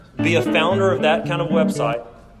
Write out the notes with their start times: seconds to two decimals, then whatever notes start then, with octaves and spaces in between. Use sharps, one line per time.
0.19 A2 D4
0.38 F#4
0.46 A3 D4 D#4
0.71 A2 G4
0.98 A3 D4
1.24 D3
1.50 G3 A#3 D4
1.75 D3 A4